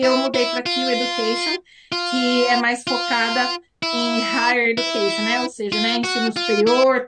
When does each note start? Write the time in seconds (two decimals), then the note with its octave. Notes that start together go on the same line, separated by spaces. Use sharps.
0.03 E4
0.34 E4
0.66 F4
1.92 F4
2.87 F4
3.83 E4
4.78 E4
5.72 F4
6.04 F#4
6.36 F4
6.67 E4